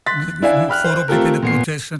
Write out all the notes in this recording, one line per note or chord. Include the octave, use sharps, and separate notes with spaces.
C6 F#6 A6 B6
D4 E4 D5 E5 F5 G#5
G5 B5 F6 F#6
C5
A3 C4 F4 G4 A4 A#4
A#2 B3 C7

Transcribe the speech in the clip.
voorop liep in de protesten.